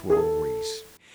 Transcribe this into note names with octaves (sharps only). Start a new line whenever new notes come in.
G#4
A4